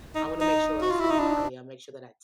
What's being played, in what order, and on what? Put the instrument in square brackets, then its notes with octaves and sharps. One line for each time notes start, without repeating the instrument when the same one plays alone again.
[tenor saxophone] D#4
D#4
F#4
F4
E4
D#4
D4